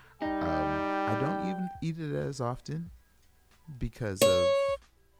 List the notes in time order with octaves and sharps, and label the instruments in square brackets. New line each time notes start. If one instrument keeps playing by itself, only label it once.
[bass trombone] G3 [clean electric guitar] D#4 [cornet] G5
[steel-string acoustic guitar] C#5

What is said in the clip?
Um, I don't even eat it as often because of